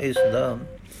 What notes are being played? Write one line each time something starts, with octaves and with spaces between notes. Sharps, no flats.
C5